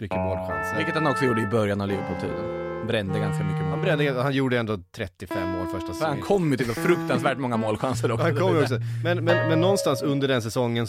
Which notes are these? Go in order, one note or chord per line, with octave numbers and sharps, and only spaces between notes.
F#2
A4
D3 F#3 G3 C4 C#4 C5
D#2 E3 F4 A4 C5
D#3
E4
E3
A3
A#2
C#5 D#5 A#5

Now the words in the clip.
mycket målchanser. Vilket han också gjorde i början av Liverpool-tiden. Brände ganska mycket mål. Han, brände, han gjorde ändå 35 mål första För han säsongen. kom ju till fruktansvärt många målchanser också. Han kom också. Men, men, men någonstans under den säsongen